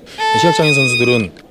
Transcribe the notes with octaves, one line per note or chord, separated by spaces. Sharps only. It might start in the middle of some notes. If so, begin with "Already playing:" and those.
A4
D#6